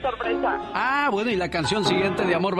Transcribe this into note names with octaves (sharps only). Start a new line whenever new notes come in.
C#4 D4 F4
G#4 G#5
A5
G#5 A5 B5 F#6
A#2 D3 E3 G#3 G4 G#4
F#1 F#3 A#3 F4 G4